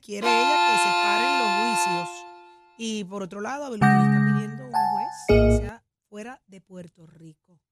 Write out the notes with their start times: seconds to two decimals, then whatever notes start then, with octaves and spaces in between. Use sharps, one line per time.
0.23 F4 A5
3.81 C#3 G#3 F#5 D6 G6 A#6
4.74 F#5 G#5 A5
5.28 A#1 A2 A#3 G#4 D#5 C#7